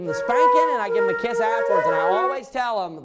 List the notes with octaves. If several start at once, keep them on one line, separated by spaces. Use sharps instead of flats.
A#4 C#5
B4
A#4
A#4
A#4 C#5
B4 D#5
A#4 C#5
F#4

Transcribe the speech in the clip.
them the spanking, and I give them a kiss afterwards, and I always tell them